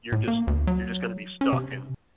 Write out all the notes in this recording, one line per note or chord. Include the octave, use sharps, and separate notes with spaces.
A2
A#3
D2
F#3
C#4
C3